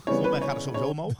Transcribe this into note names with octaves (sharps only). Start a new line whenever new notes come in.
C#3 E3 G3 B3 C#5
B4
C#5
C#3 C#5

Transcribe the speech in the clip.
volgens mij gaat het sowieso omhoog.